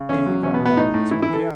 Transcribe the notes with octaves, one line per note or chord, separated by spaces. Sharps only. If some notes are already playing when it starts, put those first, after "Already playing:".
Already playing: C#3
E2 C#4
F#3
E2 C#4
B3
B2
B3
A2 D#4
A2
E3 E4
E4
E3
A4